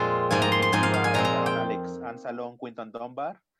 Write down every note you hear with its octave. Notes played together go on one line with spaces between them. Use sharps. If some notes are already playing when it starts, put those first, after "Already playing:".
Already playing: F2 A#2 F3 G#3 C4 F4 G#4
G#2 F3 A#3 D#4 G#5
A#5
C6
C6
G#2 F3 A#3 D#4 G#5
F5
F5
G#5
A#2 G#3 C4 A#5
A#5
G5